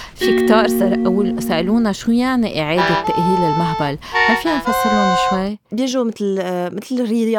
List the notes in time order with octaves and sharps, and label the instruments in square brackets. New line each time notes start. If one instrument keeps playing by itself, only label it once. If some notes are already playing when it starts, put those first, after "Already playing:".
[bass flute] A#3 [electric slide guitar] F#4 G4
[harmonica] E3 G3
A4
F#4 A#4 A5
E3
C5 F#5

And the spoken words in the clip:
في كتار سألونا شو يعني إعادة تأهيل المهبل هل فينا نفسر لهم شوي؟ بيجوا مثل آه، مثل